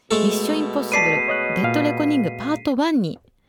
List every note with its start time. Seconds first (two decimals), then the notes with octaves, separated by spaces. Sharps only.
0.11 B2 G#3 A3 A4
0.92 B4 D5 A5 B6 C7 D#7
1.28 C#5 D#5 F#6
1.63 A#2 F5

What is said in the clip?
ミッションインポッシブルデッドレコニングパート1に